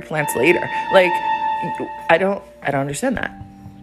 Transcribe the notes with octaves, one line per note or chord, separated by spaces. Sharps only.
A5 A#5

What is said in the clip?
plants later. Like, I don't, I don't understand that.